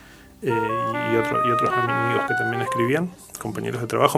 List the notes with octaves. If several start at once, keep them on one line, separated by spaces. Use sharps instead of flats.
A#4
C#5
D4
D#5
F#4
C#4
F#5
G4
C5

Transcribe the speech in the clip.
Eh, y, y otro- y otros amigos que también escribían, compañeros de trabajo.